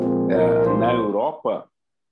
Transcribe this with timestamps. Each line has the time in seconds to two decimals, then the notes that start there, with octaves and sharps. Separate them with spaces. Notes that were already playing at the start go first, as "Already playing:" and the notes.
Already playing: A#2 F3 G#3 C4
0.31 C2 A#2 F3 A#4
0.65 C5